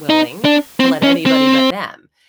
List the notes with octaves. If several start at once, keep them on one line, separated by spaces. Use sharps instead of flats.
D#4
D4
C4
C#4
C4